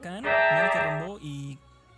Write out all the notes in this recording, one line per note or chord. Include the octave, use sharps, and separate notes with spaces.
G#4 D5 E5 G5 A5 A#5